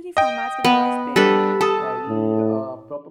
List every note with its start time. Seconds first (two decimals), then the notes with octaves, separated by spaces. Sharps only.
0.17 D#5 G5
0.65 B3
1.16 G3 D4 G4 A4 B4
1.61 A4 A5 D#6
2.09 A2